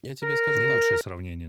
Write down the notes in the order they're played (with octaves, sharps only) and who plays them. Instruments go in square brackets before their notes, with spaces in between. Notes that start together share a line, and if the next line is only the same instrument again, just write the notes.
[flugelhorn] A#4